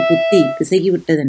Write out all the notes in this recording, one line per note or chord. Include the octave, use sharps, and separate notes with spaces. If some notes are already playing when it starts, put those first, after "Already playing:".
Already playing: E5